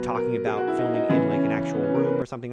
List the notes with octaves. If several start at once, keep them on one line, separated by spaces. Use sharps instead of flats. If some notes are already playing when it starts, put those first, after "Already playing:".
Already playing: B2 F#3 B4
A#4
G#4
F#4
E4
D#4
D#4
C#3 E3 B3
C#4
C#4
B3
C#4
A#4
B4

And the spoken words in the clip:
talking about filming in like an actual room or something.